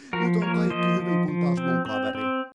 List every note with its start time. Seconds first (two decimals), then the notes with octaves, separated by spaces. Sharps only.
0.13 F3 F#4 A#4
0.42 A#3 A#4 C#5
0.70 F3 C5 D#5
1.00 F3
1.28 F3
1.57 C4
1.86 C4
2.15 C4